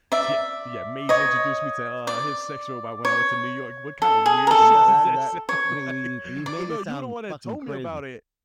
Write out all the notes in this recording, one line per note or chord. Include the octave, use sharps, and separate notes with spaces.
D5 E5
C#5 D#5
D5
C#5
A4
G#4
A#4
A4
C#5
D5